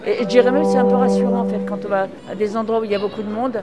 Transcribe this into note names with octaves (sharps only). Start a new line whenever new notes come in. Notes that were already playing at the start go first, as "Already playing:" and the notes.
G3 B4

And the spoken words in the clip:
Et je dirais même que c'est un peu rassurant en fait quand on va à des endroits où il y a beaucoup de monde.